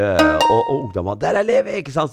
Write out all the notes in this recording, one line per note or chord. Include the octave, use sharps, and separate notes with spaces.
D#4
A#5